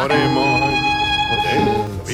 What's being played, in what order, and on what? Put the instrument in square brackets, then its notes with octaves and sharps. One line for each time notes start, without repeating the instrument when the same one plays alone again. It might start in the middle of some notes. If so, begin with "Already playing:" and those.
[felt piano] D#2 C3 C6 [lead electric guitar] G#5
[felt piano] G#3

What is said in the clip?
Oremos. Ay, ¿viste? Por eso, ¿viste?